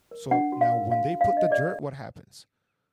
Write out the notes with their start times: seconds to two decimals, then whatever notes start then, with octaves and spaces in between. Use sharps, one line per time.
0.11 A#4
0.31 D4 F#5
0.52 F#4
0.61 F5
0.72 A#4
0.91 F#4 F5
1.11 F#4
1.21 F5
1.31 D4
1.37 D#5
1.51 G#4 D5